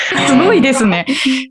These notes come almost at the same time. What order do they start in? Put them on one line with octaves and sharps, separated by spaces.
F#4 C#4 F5 C#5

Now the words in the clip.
すごいですね。